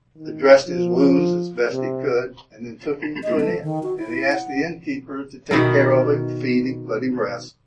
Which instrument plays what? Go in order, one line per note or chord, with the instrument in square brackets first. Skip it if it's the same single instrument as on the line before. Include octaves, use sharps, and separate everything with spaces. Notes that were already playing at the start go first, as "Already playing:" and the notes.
[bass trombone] D#3
F3
C3
[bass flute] D#5
A4
D#3
F#4
E4
F#5
[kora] B2 D#3 E4 A#4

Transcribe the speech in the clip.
addressed his wounds as best he could, and then took him to an inn. And he asked the innkeeper to take care of him, feed him, let him rest,